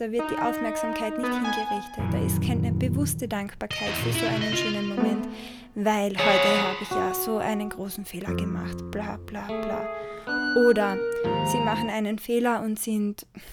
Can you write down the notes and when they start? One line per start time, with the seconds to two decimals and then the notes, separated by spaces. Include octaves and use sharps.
0.19 D#4
1.23 B3
1.44 G#5
1.99 D#1 F#2 E3
3.71 D#5
3.87 E2
4.02 A#2
4.15 E4
4.28 C2
4.42 D#5
4.53 F4
4.97 A3 B3
6.19 F3 B3 G#4 C#5
6.91 F#4
8.27 F2
9.49 A3 G#4
10.27 B3 D4 F#6
10.79 A#4
11.24 D#2 G#2 F3 A#5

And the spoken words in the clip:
Da wird die Aufmerksamkeit nicht hingerichtet. Da ist keine bewusste Dankbarkeit für so einen schönen Moment, weil heute habe ich ja so einen großen Fehler gemacht. Bla, bla, bla. Oder sie machen einen Fehler und sind